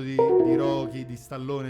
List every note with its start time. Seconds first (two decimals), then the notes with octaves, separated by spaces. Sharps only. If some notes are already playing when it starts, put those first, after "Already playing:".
0.19 A#4
0.29 F#4
0.40 E4